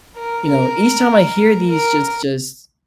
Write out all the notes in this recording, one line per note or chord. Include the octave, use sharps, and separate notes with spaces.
A#4
A#4
A#4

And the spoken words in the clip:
you know each time i hear these just just